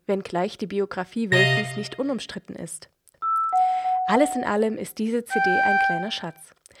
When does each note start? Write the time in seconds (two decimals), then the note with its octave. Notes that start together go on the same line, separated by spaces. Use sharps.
1.32 C3 D#5 F5 A#6
3.22 E6
3.53 F#5
3.84 F#5
5.32 G5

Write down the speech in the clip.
wenngleich die Biografie Wölflis nicht unumstritten ist. Alles in allem ist diese CD ein kleiner Schatz.